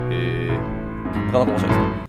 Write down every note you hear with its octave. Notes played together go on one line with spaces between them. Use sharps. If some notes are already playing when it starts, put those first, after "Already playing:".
Already playing: B1 B2
A1 A2
F#2
G#2
F#2
G#2
A1 A2